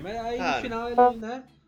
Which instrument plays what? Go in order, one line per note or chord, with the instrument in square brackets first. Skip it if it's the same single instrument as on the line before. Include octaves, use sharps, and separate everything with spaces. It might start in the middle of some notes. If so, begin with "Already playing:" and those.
[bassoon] B3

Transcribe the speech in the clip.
Mas aí Cara. no final ele, né?